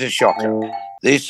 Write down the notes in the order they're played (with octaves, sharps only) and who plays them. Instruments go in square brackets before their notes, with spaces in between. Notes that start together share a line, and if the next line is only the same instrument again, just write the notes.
[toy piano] A5
G5
[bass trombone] A2 [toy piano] F5
[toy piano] F5
G5